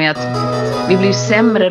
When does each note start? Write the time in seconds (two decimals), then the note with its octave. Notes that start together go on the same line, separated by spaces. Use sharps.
0.15 B2 F#4
0.34 E4 G#4
0.43 B2
0.52 F#4 A4
0.65 C#5
0.71 B2 G#4 B4
0.99 B2
1.27 A3